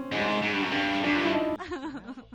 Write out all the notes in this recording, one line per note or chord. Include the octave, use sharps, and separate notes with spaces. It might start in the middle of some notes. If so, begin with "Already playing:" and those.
Already playing: C4 C#4
G#2
G#2
G2
F#2
G2
F#2 D4
G2 F4
E4
D#4